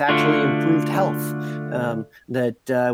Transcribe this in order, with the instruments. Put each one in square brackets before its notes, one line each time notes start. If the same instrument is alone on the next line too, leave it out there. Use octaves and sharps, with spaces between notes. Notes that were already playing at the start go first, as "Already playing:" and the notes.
[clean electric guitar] D3 A3 F4 F#4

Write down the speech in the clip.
actually improved health. Um, that uh,